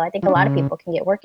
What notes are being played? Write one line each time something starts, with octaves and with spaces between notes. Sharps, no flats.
F3
D4
C#3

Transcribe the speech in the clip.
I think a lot of people can get work